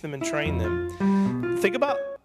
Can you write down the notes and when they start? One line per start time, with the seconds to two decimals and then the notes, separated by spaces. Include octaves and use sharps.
0.21 E4
0.45 F2
0.64 F4
1.00 G3
1.26 B2
1.43 F4
1.89 C#5